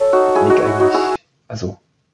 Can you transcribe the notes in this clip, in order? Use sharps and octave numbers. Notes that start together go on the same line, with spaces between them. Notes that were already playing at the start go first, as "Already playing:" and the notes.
Already playing: A4 C#5
D#4 F#4
E4 G#4
D#4 F#4
E4
D#4 F#4
E4 G#4